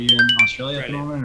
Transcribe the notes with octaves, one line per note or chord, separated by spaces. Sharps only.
G7
G6
F#7
D7